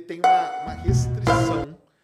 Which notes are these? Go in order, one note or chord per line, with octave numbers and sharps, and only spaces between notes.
F#5
E2
B2
A#1 E4 C5 F5